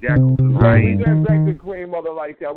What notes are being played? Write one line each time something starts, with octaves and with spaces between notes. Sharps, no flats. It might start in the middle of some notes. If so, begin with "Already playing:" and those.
D3
C3
C3
A#2
G#2
G2
D#3
D#3